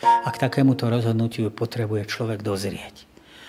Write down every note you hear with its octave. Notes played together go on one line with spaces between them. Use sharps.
A#3 F4 A#4 C#5 A#5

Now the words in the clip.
a k takémuto rozhodnutiu potrebuje človek dozrieť.